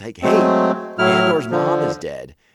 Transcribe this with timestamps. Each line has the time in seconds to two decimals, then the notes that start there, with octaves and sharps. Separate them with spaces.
0.23 F#3 G#3 A3 C4
0.99 A2 F#3 E4 F6
1.51 D3 F3